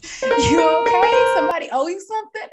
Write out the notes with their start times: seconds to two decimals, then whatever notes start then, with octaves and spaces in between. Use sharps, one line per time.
0.22 C5
0.31 A#4
0.58 A#4
0.86 A#4
1.03 A#4
1.12 C5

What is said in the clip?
you okay? Somebody owe you something?